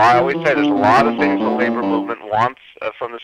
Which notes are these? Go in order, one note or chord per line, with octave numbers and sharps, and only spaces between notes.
F3
E3
D3
C3
A#2
G2
A2
A#2
G2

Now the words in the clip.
I always say there's a lot of things the labor movement wants uh, from the